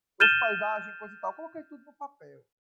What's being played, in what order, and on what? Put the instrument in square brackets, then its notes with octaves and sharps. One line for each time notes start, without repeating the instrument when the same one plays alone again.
[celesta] F6 G6 A6 D#7 E7 G7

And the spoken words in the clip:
hospedagem, coisa e tal. coloquei tudo no papel.